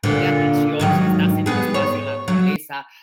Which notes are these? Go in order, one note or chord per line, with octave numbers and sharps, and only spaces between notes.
A#2 D3
G#2 D#3 F#3
G#2 B3 G#4
C#5
F#3